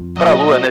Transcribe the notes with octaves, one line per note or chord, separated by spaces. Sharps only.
A#2 F#3 D#5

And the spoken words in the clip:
Pra lua, né?